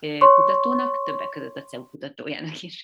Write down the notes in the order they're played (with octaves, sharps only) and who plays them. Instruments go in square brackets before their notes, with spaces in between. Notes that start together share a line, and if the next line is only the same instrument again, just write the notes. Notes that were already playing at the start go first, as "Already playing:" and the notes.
[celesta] C#5 C6 C#6